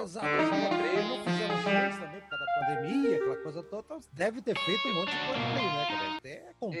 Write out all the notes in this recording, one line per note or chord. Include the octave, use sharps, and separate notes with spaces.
D3
D#4
G3
F4
G#3
F3
G#4
G3
F6
F5
G5
A#4
C#4
A#4
G4
C#5
D4 F#4
B2 A#3
F5 C6
D#4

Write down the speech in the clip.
Exato. 2003. E não fizeram shows também por causa da pandemia, aquela coisa toda. Então deve ter feito um monte de coisa ali, né? Deve ter composto.